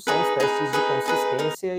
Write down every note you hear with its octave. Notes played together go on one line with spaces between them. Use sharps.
D#4 G#4 B4
D#4 G#4 B4
D#4 G#4 B4
D#4 G#4 B4
D#4 A#4